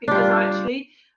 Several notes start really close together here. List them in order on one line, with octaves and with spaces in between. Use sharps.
D4 G3 F4